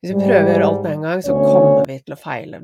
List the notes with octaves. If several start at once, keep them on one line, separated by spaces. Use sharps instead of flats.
G#2 G3
D2 B2 C#4 C#5